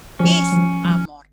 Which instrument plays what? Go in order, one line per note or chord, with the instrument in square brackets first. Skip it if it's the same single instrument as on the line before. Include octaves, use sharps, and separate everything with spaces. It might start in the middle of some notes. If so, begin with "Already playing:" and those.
[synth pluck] F3 [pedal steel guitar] C#4
[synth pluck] F3
F3